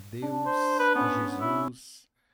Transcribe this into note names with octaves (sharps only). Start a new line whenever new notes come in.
D4
C5
B4
B3 C#4
E4